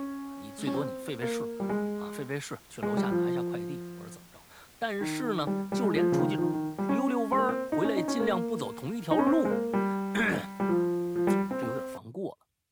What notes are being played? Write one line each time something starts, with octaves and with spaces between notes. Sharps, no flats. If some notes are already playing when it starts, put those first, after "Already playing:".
Already playing: C#4
C#4
C4
A#3
G3
G#3
G#3
G3
F3
D#3
G3
G3
G#3
F3
C#3
D#3
F3
D#3
D#3
G3
C#4
G#3
A#3
C4
D#4
C#4
D#4
C#4
A#3
A#3
D#4
C#4
C4
G#3
A#3
G3
G3
F3
F3
G3
C4
C4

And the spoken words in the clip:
啊。你最多你费费事啊，费费事去楼下拿一下快递或者怎么着。但是呢，就连出去。溜溜弯儿回来，尽量不走同一条路，这有点防过了。